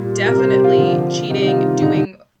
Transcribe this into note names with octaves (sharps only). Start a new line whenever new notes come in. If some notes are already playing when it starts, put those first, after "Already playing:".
Already playing: A#2 G3
C3 G3 A#4
C5
G4
F4
D3 F3
C3 D#3 G3 D#4
D#4
F4
D3 G3 D#4